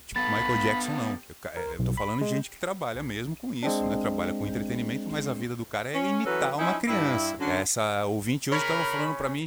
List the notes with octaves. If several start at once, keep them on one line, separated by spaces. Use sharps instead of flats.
B3 A4 B5 A6
A#4
B1
B5
G#3
G#3 C4 D4
C#4
E3 F#3 C#4 F#4 A4 B4
F3 C#4 D#4 E4
G2 E4
D3 F#3 C#4
C#3 A#4 C#5 B5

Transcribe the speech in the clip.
tipo Michael Jackson, não. Eu, é, eu tô falando de gente que trabalha mesmo com isso, né? Trabalha com entretenimento, mas a vida do cara é imitar uma criança. Essa ouvinte hoje tava falando para mim